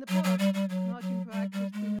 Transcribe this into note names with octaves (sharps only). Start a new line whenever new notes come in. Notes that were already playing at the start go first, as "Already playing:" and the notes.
F#3
F#3
G3
G3
F#3
F#3
G3
G3
G#3